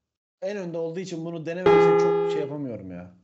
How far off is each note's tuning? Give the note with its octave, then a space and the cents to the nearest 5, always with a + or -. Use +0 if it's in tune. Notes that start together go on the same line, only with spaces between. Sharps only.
E3 +45 G#4 -30